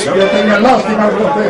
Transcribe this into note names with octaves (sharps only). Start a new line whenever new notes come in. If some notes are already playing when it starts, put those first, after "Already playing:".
E3 G#3 D5